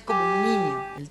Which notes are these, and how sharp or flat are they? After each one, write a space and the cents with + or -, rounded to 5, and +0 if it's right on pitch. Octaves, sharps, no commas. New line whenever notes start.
G4 +0 G#5 +0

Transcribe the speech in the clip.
es como un niño, el